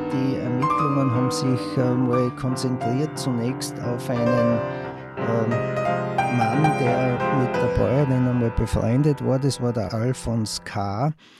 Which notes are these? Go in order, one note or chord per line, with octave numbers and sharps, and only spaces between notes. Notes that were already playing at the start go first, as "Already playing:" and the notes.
Already playing: G2 D#3 B3
G2
D#3 B3
C6
D6
G2 D#6
D#3 B3
G2
D#3 B3
D2 D6
C3 F3
D2 F5
C3 F3
D2
C3 F3
D2 D5
C5
D5
C3 F3
C2
C3 F3 G#3
C2 D#5
D#5
C3 F3 G#3 F5
C2 G5
G5
C3 F3 G#3
G5
C2 F5
C3 F3 G#3 C5
F2 B4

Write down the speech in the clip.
Die Ermittlungen haben sich äh, mal konzentriert zunächst auf einen äh, Mann, der mit der Bäuerin einmal befreundet war. Das war der Alfons K.